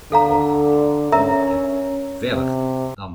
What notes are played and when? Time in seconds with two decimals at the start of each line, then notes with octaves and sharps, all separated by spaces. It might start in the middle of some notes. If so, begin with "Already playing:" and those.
0.12 D3 A4 F5 A#5
1.12 C#4 A#4 E5 A#5
2.30 C3